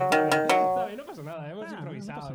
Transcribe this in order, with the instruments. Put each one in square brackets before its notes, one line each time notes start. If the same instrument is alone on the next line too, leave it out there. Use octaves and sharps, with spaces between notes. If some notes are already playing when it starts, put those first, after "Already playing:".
Already playing: [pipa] F#3
D#3
D#3
F#3